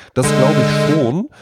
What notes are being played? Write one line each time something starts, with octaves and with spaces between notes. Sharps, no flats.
D3 G#3